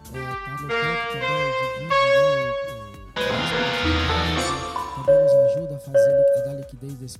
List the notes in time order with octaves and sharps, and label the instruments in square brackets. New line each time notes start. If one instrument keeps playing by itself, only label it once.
[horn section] G4
A#3
C5
C#5
[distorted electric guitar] G#3 [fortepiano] B4 C5
[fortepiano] E2 C3 [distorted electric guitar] F4 G#4
[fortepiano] A#3 B3
[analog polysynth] E2 D#4
[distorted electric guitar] B3 D5 [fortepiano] A4
[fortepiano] C4 F4 [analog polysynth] C#6 D6 A6
[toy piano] B5
C#5
C#5